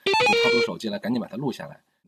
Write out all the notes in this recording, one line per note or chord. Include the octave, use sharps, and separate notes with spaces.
G4
A5
B4
G#5
A#4